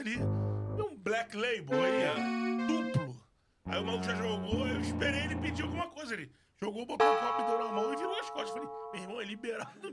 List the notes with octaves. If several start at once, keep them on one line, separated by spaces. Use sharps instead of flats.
G#1
C4 A4 C5
A#3 F#4 C#7 D#7
C5
F#2
F2 A#2 A3 D4
A4 F5 G#5 B5 C#6 E6